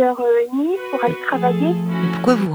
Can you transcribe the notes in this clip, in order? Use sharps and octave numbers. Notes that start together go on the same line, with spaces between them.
F#4 B4
F3 A3 G#4 A4
C#4 E4 F#4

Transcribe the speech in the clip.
6h30 pour aller travailler Mais pourquoi vous